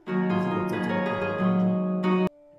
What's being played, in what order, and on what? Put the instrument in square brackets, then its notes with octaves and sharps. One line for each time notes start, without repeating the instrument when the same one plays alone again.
[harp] D#2 D#3 F#3 F#4 A#4
F4 G#4
D#4
D#2 D#3 F#3 G#4 B4
A#4 C#5
G#4 B4
F4 G#4
G#2 F#3
F#3 D#4 F#4